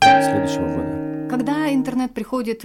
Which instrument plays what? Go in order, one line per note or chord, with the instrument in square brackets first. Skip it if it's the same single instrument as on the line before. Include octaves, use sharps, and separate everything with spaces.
[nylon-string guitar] D#3 C#4 [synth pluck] G5